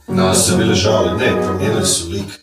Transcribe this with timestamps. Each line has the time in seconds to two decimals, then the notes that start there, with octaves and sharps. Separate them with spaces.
0.08 F#2 C#3 F#3 A#3
0.47 F#2 C#3 F#3 A#3
0.85 F#3 B3 D#4 G#4 D#5
1.22 F#3 B3 D#4 G#4 D#5
1.60 C#3 F#3 C#4 G#4 D#5